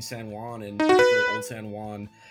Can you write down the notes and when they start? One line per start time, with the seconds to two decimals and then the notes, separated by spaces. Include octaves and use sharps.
0.80 D#4
0.89 F#4
0.99 B4